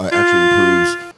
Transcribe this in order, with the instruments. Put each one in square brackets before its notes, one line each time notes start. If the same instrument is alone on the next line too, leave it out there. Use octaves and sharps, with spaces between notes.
[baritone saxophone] F4